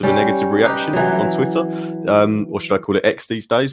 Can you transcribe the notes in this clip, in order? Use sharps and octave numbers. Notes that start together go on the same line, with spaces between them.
G3 C#4
D#4 G4 B4
E3 F#3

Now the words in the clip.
of a negative reaction on Twitter, um, or should I call it X these days?